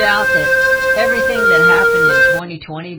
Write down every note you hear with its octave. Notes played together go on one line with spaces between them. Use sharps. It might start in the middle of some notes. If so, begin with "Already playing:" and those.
Already playing: C5
C5
A#4
C5